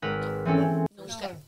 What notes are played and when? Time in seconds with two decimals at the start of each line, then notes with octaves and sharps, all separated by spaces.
0.02 G#1 A#4 B4
0.45 E3 C4 C#4 A4